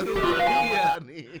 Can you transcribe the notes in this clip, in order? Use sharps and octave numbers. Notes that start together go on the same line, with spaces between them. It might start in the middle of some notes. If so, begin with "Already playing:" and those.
G4
F4
B4
F5
G#5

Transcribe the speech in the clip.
baru sama- anaknya Ahmad iya Dhani.